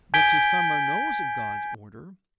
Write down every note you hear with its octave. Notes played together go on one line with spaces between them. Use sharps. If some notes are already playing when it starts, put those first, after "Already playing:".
G#5 G6 G#6 B6 D7 G7